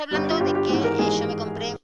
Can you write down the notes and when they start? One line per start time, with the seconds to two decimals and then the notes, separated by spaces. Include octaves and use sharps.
0.11 G1 G2 G3
0.30 F4
0.40 G1 G2 G3 G4
0.55 G4
0.69 G#1 G#2 E3 G#3 G4
0.84 A#4
0.98 G#1 G#2 E3 G#3 G#4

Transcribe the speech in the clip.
hablando de que eh, yo me compré